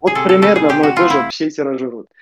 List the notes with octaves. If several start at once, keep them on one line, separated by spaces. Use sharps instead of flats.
G#4
C3 A4
A4
E3 A3 A4
G#4
C3 G4
F#4
E3 A3 F4
E4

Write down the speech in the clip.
вот примерно одно и то же все тиражируют.